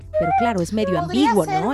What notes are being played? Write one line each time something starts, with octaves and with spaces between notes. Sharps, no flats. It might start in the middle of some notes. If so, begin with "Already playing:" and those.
D#5
F5
G5
F5
C#5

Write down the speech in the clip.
Pero claro, es medio ambiguo, ¿no?